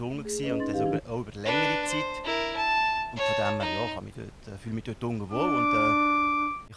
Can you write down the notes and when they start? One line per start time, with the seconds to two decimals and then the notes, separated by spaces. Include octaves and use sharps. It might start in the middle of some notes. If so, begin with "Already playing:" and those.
0.12 A3
0.25 G#4
0.43 C#4 B4 D#5
0.60 D#4 C6 A6
0.73 D#3 G4 B4 F5
0.86 E3 F3 D4 E4
1.45 D4 B4
1.88 C5
2.24 E4 A#4
2.57 A5
3.16 C#5 A5
3.60 D#4
5.32 D4 D6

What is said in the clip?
unten und das über, auch über längere Zeit. Und von dem her, ja, kann mich dort, äh, fühle mich dort unten wohl und äh, ich